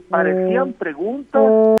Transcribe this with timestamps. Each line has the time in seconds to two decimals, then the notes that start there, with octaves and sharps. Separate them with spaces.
0.13 F#3
1.36 A3